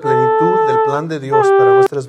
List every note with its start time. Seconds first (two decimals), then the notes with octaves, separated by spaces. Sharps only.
0.01 A4
1.32 A4
1.43 G4